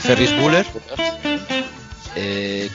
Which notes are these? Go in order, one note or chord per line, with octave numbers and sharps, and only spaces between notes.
B3
C4
D4
E4
F4
E4
D4
C4